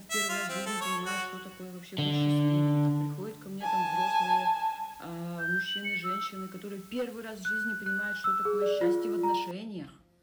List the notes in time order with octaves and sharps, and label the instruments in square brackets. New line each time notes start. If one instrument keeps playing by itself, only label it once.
[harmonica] E5
F4
C4
A4
C#5
F#4
[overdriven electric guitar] D3
[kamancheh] G#5 A5
[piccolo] G6
F#7
C#7
E6
[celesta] F#6
F#6
E6
G#4
D5
F4
A#5